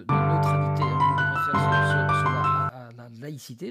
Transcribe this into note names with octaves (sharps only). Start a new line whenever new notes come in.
G2 D3 D6
D6
C6
B5
F#6
E6
G2 D3 C6
G6
F#6
D6
C6
E6